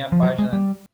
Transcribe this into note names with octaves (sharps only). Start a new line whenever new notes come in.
F3
F#3
G#3
G3